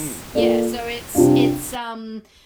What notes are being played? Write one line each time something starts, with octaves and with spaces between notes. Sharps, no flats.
A#3 F4 A4 D5
C3 G3 D4 F4